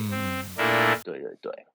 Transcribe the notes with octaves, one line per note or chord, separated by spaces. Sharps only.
C4
A#2 A3 D4 E4 A#4